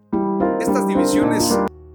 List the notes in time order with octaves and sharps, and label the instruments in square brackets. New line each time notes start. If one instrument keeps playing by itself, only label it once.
[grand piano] G3 [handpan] E4
[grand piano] C4 F4 A#4 [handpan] D#4
[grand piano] G3 [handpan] D4
[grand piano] C4 F4 A#4 [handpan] D4
[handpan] D4
[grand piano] A#2 [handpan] D#4
[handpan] F4
[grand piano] G3 A#3 D4 G4